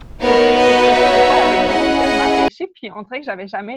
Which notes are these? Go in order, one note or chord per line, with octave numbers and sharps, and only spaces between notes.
B3 D#4 F#4 A#4 C#5
B4 D#5
C#5 E5
C#4 E4 G#4 D#5 F#5
D#5 F#5